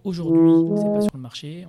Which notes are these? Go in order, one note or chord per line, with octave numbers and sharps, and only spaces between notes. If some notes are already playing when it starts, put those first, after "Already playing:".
E3
G#3